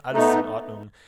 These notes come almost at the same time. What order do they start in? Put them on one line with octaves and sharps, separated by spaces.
A3 D#4 B3